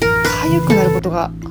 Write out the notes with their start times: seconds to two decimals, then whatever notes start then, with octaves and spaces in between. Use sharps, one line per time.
0.01 F#2 A#4
0.25 B4
0.47 C#3 E3
0.70 A4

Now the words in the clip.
痒くなることが